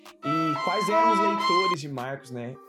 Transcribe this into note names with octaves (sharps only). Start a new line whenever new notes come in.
E5
C6
E4
C6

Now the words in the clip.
E quais eram os leitores de Marcos, né?